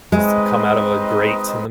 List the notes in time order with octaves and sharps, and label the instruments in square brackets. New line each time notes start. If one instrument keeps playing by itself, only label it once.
[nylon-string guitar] G#3 [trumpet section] C4 D#4 B4 D#5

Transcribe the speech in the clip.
just come out of a grate in the